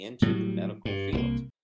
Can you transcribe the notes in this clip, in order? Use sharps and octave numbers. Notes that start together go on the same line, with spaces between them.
A2 F#3 G3
G2
C2 F#3 A#3